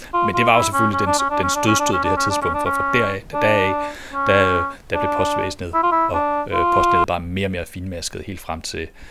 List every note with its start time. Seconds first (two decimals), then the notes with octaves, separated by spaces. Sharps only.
0.14 F4
0.34 F4
0.54 E4
0.73 C#4
0.93 C#4
1.07 D4
1.19 C#4
1.30 D4
1.43 C#4
1.55 D4
1.67 C#4
1.80 D4
1.93 C#4
2.04 D4
2.17 C#4
2.30 D4
2.42 C#4
2.54 D4
2.66 C#4
3.34 D4
4.14 C#4
4.94 D4
5.74 E4
5.83 F4
5.92 E4
6.14 D4
6.53 F4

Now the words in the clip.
Men det var jo selvfølgelig den, den stødstød det her tidspunkt, fra, fra deraf, deraf der, der blev postvæsenet og øh, postnettet bare mere og mere finmasket helt frem til